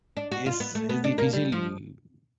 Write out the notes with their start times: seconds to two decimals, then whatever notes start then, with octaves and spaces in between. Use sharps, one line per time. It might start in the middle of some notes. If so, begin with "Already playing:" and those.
0.17 D4
0.32 F#4
0.46 F4
0.60 B3
0.75 A3
0.89 B3
1.04 D4
1.18 A#3
1.33 G3
1.52 F3